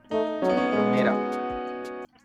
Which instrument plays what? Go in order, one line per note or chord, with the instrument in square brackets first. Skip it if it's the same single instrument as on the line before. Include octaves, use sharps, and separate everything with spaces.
[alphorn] A3 [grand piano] D#4
[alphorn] F#3 [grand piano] C#4
[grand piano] B3
C#4
[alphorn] G#3 [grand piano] B3
[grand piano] F#4